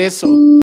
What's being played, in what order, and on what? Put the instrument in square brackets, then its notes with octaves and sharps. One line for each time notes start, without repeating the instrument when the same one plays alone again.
[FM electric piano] D4